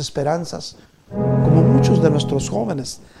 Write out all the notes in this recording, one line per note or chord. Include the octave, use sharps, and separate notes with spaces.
F1 F2 G#3 B3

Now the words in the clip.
esperanzas, como muchos de nuestros jóvenes